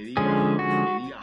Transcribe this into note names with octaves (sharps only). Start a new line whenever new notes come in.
D3 F3 G#3 C#4 G#4
F#4